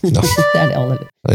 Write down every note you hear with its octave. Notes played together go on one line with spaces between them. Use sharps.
B4
B5
D5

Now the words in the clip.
Ja. det er det alle lurer på.